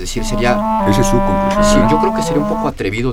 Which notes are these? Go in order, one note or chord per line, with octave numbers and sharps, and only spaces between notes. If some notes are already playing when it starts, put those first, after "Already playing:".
A3
G#3
G#3
A3
G3
G#3
A3
A3
E3
G#3
A3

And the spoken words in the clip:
decir, sería... Esa es su conclusión, Sí, ¿verdad? yo creo que sería un poco atrevido